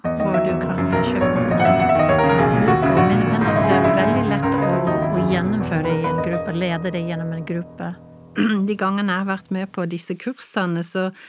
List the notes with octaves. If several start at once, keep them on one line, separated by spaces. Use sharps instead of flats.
E2 D#5
D#3 D#5
F#3 E5
E2
F#1
F#2
B1 A#4
B2
A#1 C#5
A#2 C#5
G#1 D#5
F#5
F#2 E5
E2 F#5
E5
D#3 D#5
D#2 C#5
A#4
C#3
A#4
B1 G#4
A#2
D#2 F#4
C#3 E4
A#1 F#4
A#2
G#1
G#2
D#4
C#2 E4
G#4
C#3 F#4
A#1 E4
G#2 G#4
C#2
C#3
C#2 A#4
B4
C#3 D#5
F#3 E4
D#2 D#4
G#1 E4
F#2 G#4
B1
B2
E2
D#3
B4
E1 A#4
E2 B4
E1 D#5
D#5